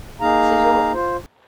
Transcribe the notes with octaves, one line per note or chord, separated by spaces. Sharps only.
A#3 D#4 G#4 F5 A#5
F4 C5